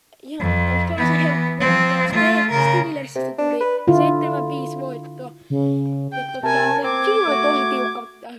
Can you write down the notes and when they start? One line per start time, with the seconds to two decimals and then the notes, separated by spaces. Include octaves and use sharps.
0.39 F2
0.97 E3 B3
1.60 F3 C4
2.12 A3 F4
2.52 C#3 A#4
3.15 C3
3.38 D4
3.61 B4
3.88 D3 E4 F4
5.50 C#3
6.12 G5
6.43 C3 A#4 G#5 A5
6.84 C4 D6 G#6
7.27 A3 F#4